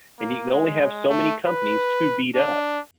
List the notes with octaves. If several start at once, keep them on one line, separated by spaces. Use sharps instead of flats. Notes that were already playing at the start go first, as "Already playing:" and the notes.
A#3
G#3
A3
B4
D4